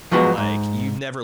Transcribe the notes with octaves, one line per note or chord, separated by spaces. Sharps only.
F3 F#3 G#3 B3 F#4
G#2